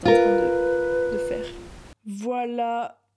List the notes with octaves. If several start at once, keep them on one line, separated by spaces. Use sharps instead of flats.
F4 A#4 B4